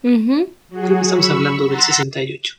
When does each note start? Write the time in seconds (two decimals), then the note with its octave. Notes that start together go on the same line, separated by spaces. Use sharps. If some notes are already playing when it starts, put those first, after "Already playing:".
0.68 F#3 F#4 G#4
1.10 B5 C#6 E6
1.66 F#5 A#5 C6 E6 A6 B6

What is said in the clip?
Creo que estamos hablando del 68.